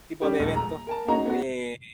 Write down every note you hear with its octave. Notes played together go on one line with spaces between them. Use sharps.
G3 C#4 G4
D#1 A#1 G#3 A3
A#5
A#4 G#5 A5
C#4 D#4 F#4 G#4 D#5 A#5
B3 F#4